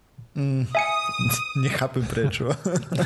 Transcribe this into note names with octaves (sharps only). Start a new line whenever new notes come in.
E5 G#5 D#6 C#7